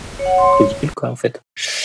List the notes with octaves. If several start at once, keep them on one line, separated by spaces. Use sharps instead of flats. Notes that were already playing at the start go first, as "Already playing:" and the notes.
C#5
F#5
C#5
C6
C#5